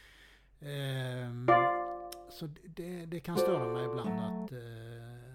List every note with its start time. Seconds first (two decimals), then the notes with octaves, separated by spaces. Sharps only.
1.48 F4 D5
3.35 F4 F#4 A4 C5 D5
4.04 F#3 A3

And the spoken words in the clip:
Ehm, så det, det kan störa mig ibland att, eh,